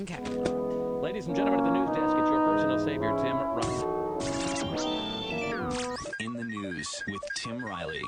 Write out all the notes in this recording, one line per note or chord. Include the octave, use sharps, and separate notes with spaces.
F#2 E3 G#3 B3
A#2 F#3 A#3 C#4
B3 D#4
G#2 E3 G#3
C#4 E4
E2 D#3 F#3 D#4 F#4
C#4 E4
F#2 D#3 F#3 B3 D#4
A#3
B3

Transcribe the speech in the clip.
Okay. All right, ladies and gentlemen at the news desk, it's your personal savior, Tim Riley. In the news with Tim Riley.